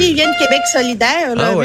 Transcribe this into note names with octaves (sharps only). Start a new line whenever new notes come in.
F5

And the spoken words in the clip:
s'il vient de Québec solidaire, là, Ah ouais.